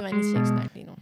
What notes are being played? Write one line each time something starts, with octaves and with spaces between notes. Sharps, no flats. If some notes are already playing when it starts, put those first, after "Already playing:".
G#3
B2